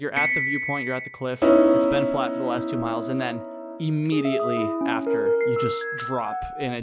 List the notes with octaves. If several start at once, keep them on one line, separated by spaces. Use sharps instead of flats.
B6 C#7
B3 C#4 D#4 E4
G#4
E5
D#6
E4
C#4
A#4
A#4
C7
E6
G#6
E6
F#5